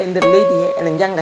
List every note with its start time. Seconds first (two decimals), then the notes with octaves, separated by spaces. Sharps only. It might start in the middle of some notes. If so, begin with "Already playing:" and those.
0.22 C#5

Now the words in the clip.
e nder leydi he ene jangga